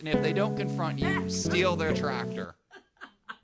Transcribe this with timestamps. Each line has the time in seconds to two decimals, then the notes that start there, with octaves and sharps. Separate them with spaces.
0.13 C#3 G#3 B3
0.57 C#3
1.02 F#2 F#3 A3
1.45 F#2 E3 G#3
1.89 B2 F#3 A3